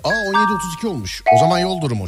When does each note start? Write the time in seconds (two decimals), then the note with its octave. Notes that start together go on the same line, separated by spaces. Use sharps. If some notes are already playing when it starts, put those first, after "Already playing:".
0.10 G#6
0.34 A#5 D6 G6
1.26 E5 F#5 G#5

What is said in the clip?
Aa 17.32 olmuş. O zaman yol durumu.